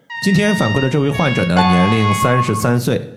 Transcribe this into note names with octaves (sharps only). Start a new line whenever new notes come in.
A#5
C#5
G#4 F#5 A5 C#6